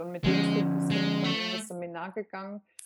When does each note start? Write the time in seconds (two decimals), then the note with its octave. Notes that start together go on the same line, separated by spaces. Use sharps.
0.24 D3 F3 G#3 A#3 C#4
0.91 G#3
1.24 A3